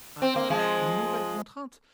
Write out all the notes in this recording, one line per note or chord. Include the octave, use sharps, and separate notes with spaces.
C4
A#3
F3 G#3